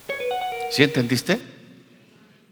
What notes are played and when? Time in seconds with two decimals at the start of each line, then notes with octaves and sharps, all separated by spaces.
0.10 C#5
0.20 B4
0.31 F#5
0.41 F#5
0.52 A#4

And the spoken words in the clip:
¿Sí entendiste?